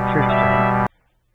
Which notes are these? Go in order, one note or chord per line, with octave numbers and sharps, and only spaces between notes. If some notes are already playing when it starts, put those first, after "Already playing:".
Already playing: B2 G3
E5